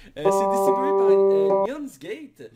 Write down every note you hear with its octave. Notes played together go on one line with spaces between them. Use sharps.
G3
G3
G3
G3